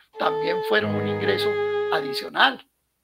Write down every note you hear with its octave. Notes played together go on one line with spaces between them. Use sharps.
A4
G#2 D#3 G#3 B3 G#4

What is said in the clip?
también fueron un ingreso adicional.